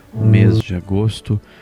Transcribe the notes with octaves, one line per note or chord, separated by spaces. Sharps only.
A2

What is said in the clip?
o mês de agosto,